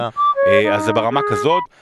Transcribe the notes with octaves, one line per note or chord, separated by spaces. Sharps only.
D6
C#5
D#4
G#4
B5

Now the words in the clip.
לה. אה, אז זה ברמה כזאת,